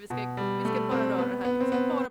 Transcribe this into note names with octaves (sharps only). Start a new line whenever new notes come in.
B2
G3
A3
C4
B3
B3
C4
B3